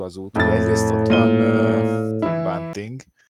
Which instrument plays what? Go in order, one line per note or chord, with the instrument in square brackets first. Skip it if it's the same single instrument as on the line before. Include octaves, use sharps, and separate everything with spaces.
[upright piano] F2 E4 A6 [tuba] A2
[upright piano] A#2 D#7 G7
E3 E4